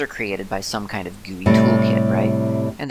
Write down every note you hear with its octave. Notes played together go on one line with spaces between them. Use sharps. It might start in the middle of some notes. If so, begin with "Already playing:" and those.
A2 C3 G3